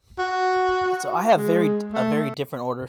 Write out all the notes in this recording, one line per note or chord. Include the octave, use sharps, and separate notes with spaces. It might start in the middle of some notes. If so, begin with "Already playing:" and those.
F#4
G#3
A3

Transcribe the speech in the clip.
So I have very a very different order.